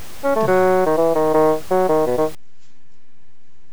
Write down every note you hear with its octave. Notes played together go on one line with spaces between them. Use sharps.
C#4
A3
F#3
D#3
E3
D#3
D#3
F#3
D#3
B2
D#3